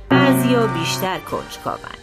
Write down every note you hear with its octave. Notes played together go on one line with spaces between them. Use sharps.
C3 F#3 C4 F#4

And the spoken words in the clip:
بعضیا بیشتر کنجکاون